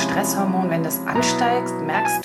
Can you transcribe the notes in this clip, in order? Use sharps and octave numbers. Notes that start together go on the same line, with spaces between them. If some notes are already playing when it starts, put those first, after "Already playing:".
Already playing: C3 F3 G#3 C#4 E4 B5
B2 F#3 B3 E4 A#5
A5
G#5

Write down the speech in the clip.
Stresshormon, wenn das ansteigt, merkst